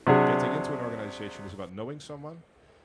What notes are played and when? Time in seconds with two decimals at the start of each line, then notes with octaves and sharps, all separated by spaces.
0.07 C3 F#3 D4 G#4